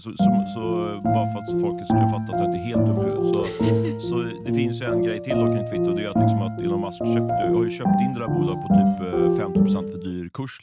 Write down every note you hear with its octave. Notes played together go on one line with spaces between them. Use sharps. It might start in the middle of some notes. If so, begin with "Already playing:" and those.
G2 F5
F3
A2 F5
F3
A2 G5
F3 F5
A2 D5
G4
F3 G4
A4
A2 A#4
F3
A#2
F3 D5
A#2 D#5
F3
A2 F5
F3
A#2 D#5
F5
F3
G2 G5
D3 F3
G2 F5
F3 G4
G2 A4